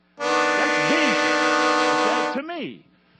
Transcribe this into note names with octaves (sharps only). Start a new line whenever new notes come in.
D#3 B3 D4